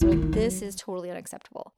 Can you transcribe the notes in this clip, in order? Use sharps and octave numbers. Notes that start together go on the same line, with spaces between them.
E4
D#3
D#4
F#3